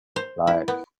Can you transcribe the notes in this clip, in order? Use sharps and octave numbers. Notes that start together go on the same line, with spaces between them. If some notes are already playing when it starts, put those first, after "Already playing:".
C5
E4
B3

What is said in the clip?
like